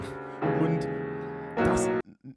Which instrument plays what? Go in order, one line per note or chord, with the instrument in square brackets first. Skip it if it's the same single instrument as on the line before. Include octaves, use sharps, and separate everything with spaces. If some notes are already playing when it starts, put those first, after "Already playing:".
Already playing: [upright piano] D2 C#3 G3
D#2 C#3 E3 G#3
B1 A2 F#3 A#3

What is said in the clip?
und das,